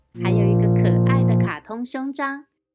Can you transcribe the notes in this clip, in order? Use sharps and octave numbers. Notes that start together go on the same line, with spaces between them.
A#2 F3